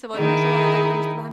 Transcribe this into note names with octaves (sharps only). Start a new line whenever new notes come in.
D#3 D#4 E4 G#4